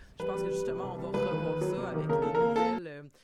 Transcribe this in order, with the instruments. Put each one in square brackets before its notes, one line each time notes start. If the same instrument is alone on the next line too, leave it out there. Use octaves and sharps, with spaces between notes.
[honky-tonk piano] G3 B4
G3
G3
C3
C2
G3
C#2 B4
D#3
D#3
F#3
C3
D#3
C#3 A#4
C#3 A4
A#4
A#3
A#3 A4